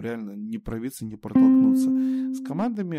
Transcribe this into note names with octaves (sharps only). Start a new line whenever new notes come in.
C4